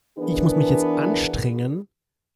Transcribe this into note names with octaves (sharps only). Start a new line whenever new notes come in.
E3 B3 D4 G#4 A#4 B4